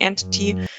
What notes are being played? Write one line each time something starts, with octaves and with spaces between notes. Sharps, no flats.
F#2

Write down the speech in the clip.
Entity